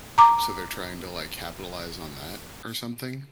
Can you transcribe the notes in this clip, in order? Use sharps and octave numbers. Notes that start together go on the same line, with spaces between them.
A#5 D6